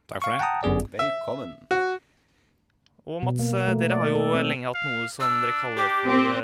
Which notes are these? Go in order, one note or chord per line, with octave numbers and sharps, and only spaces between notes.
F5 C#6
F#5 G5 A5 A#5 D#6
G1 F#2 B3 G#4 D5
E5
F#4
B2
A#3
A3
D5
A4
C4
F5
D4 E6
G4 D6
C4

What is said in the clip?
Takk for det. Velkommen. Og Mats, dere har jo lenge hatt noe som dere kaller for